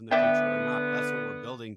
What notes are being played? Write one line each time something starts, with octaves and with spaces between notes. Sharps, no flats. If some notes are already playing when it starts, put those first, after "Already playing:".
D3 B3 D5 E5 G5